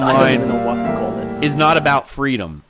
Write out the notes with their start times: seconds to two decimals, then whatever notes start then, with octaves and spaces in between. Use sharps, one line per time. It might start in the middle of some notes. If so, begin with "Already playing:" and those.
Already playing: E5
0.14 A#2 G3 A#3
0.49 F5
0.74 F5
0.84 A2 E3 G3 A#3 E5